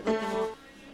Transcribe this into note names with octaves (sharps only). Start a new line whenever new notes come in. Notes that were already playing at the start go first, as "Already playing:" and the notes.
A3